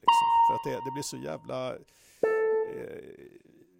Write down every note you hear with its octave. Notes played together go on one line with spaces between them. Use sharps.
A#5
A4